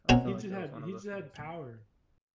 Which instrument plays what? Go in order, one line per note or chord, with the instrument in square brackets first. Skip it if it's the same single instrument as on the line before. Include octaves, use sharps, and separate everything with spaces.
[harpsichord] B2 C4 C#4 A#4 G#5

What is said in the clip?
I feel He like just had he those just had things. power.